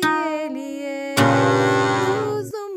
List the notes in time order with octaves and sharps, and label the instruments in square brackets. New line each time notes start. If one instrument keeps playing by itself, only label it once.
[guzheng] D#4
[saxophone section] G2 [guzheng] A#2 C#3